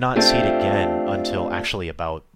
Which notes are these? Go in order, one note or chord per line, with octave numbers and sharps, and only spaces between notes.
A3 C4 D4 F4 G4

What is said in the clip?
not see it again until actually about